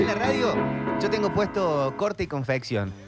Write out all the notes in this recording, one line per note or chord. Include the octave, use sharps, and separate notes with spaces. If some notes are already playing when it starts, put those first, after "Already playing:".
Already playing: B1 A2 G#3
B1 A2 G#3
C#2 C#3 G#3 B3 E4
C#2 C#3 G#3 B3 E4